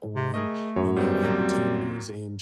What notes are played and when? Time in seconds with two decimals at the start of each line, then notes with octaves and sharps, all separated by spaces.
0.15 C3
0.34 A3 G#4 A#4 D#5
0.76 F#2 C#5
0.96 G#2 G3 B3 C4
1.23 D#2 F#3 A#3 C4